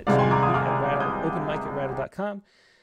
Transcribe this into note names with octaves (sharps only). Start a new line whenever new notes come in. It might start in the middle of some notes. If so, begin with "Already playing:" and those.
C2 C3 D#3 G#3 D5 F5
G#5 C6
A#5 D6
C6 D#6
D6 F6
D#6 G6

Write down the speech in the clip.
it to me at rattle openmic at rattle.com,